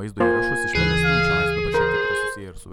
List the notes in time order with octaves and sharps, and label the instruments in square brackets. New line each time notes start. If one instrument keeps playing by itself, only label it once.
[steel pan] A#3 F4 C5 [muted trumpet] G#5
[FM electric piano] D2 C#3 E3 [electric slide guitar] G#4 [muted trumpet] B4
[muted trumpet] F5
[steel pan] A#4 [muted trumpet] C5